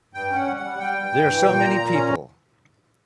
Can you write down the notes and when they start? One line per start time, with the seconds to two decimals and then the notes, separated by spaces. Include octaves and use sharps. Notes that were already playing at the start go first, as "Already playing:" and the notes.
0.13 G2 G5
0.30 C#4 F#5
0.46 G3
0.56 F#5
0.62 G3
0.79 G3 G5
0.96 G2
1.11 G2
1.28 E3
1.44 A#2 G5
1.60 A#2 A#5
1.76 A#2 A#5
1.92 C#4 A#5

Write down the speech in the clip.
There are so many people